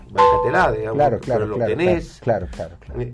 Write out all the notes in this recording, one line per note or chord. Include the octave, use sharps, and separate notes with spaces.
B4 A5 C6